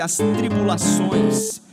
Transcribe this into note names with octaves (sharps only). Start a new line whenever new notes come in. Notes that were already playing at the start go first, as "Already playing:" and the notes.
A2 G#3 D4 A4
F4
A2 G#3 D4
C3 F3 G#3 D4
C3 F3 G#3 D4 A4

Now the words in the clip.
as tribulações,